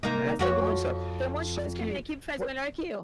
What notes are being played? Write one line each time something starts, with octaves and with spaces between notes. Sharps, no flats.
C3 A#3 D#4
F2 F#4 C#5